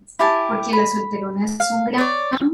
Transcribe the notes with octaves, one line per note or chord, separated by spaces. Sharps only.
E4 G4 G#5 A5
B5
F5
C#5 D5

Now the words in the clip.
porque la solterona es un gran,